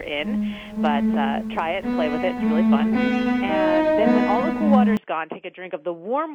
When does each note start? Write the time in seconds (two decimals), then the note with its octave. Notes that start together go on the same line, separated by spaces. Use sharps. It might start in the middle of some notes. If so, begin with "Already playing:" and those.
0.20 G#3
0.75 A3
1.84 B3
2.39 A3
2.93 B3
3.48 D#4
4.03 B3
4.57 G#3